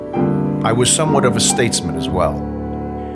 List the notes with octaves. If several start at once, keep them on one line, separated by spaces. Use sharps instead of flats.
F2 D3 G3 A#3 G5
F2 D3 G3 A#3 A#5
G5
C3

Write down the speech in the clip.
I was somewhat of a statesman as well.